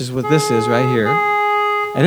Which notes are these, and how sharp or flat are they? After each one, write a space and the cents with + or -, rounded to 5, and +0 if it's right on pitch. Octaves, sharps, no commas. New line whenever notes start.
G#4 +30
G#4 +0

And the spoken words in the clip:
is what this is right here, and